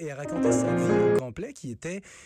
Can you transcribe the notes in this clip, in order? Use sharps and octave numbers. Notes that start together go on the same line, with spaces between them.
D#4
C4
A#2 A#3
F3 F4
G#3 G#4